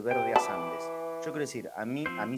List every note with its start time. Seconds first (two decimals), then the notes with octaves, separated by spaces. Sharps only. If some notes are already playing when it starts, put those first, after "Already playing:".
0.11 C3 G5
0.36 E3 A5 B5 D6
2.06 F3 C4 C5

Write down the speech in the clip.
verde a Sandes. Yo quiero decir, a mí, a mí